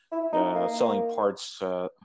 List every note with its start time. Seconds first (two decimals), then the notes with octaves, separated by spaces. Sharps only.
0.12 E4
0.33 D#4
0.54 A#3